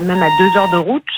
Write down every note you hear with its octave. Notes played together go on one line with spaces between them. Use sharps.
A#5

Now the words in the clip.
même à deux heures de route,